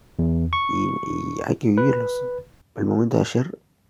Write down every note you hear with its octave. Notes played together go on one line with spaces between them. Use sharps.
E2
C#6
B4